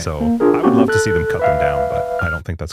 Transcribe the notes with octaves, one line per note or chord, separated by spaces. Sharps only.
A#3
D4 F4 G#4 A#4
A#3 C4 C#4 F#4 G4
A4 F#6
B4 E5 F5
F6